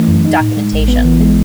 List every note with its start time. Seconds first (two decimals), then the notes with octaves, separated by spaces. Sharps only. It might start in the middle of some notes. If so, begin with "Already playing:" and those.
Already playing: E3 A3 C#4
0.08 F#2
0.25 D#4
0.41 A2
0.57 G#3
0.73 A1
0.88 B3
1.04 E3
1.20 G#3